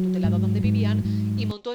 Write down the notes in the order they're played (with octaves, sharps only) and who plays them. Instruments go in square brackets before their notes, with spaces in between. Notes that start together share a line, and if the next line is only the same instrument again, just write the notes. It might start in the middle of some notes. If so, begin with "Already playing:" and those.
Already playing: [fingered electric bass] F#3
G#2
G#2
G#2